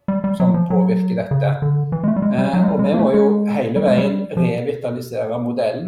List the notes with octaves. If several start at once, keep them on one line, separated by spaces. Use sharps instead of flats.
G3
G3
F#3
F3
F#3
C#3
D3
E3
G#3
A3
G3
G#3
G3
F#3
G#3
G3
G#3
G3
A#3
A3
G#3
G3
G#3
G3
F3